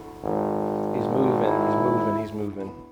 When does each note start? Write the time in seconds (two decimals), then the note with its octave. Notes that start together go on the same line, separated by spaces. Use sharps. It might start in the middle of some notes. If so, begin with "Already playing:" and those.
0.23 G#1
1.46 E4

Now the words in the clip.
He's moving, He's moving, He's moving.